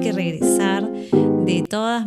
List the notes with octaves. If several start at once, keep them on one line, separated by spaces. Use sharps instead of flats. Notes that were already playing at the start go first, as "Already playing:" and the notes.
Already playing: F3 C4
G#3 C4 F4
G#2 D#3 B3 D#4 G4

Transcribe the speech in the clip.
que regresar, de todas